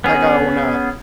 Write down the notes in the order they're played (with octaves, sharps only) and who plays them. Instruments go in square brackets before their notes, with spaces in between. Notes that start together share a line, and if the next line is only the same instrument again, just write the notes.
[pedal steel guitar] B3 C#4 G#4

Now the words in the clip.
pega una,